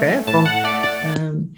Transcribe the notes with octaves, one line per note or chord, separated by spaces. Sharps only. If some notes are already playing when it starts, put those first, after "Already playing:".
Already playing: A3
A2 A5
F#5
A3 D5
D5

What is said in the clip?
Hè, van, ehm,